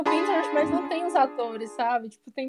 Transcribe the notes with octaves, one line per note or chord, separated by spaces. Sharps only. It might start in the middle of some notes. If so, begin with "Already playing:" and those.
D4 F4 G#4 A5 B5 C6